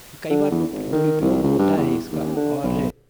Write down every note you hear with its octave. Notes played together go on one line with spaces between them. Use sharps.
D3
E2
G#1
D#3
C2
C#2
G2
E2
D#2
D3
B1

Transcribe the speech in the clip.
कई बार दुरुपयोग होता है इसका और